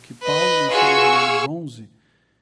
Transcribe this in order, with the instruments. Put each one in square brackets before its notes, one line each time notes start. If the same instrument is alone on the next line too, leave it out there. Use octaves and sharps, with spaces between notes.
[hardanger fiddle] B4 D#5
[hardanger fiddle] F4 F#4 [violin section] G#4 C#6 E6
[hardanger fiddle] F5